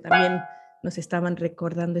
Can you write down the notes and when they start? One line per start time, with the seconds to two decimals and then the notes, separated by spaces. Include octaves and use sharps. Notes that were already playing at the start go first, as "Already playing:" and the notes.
0.11 F5 F#5 G#5